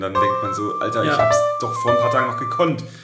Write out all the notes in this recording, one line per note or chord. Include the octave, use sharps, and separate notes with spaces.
C5 D6
C6
D6
E6
D6
E5
D5
C6
D5 D6
C6
C6
D6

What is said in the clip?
dann denkt man so, Alter, Ja. ich hab's doch vor ein paar Tagen noch gekonnt.